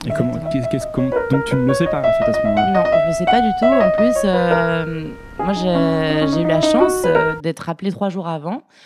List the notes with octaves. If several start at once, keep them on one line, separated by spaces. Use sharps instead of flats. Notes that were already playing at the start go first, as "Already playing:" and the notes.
E5
E5
E5
D#5
C#5
B4
A#4
A#4
B4
C#5
D#5
E5
D#5
D#5
E5
F#5
D#5
D#5
E5
F#5
E5
C#5
D#5
D#5
C#5
B4
A#4
G#4
D#4
C#4
D#4
C#4
D#4
D#4
E4
D#4
F#4
B4
A#4